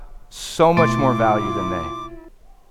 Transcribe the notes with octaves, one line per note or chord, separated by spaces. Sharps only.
B2 A3 E4 F4 C6 D6 A6 D7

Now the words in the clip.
so much more value than they?